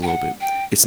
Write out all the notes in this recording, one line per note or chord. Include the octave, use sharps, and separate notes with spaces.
G5
F#5
G5